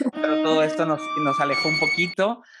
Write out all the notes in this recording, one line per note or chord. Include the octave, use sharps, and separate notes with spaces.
D#4
D6
C#7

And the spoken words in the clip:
pero todo esto nos, nos alejó un poquito,